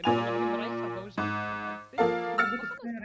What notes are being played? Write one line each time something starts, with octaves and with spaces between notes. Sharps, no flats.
A#2 G#5 F7
G#2
F3 A#3 A4 F5
E6 F6 A6 C#7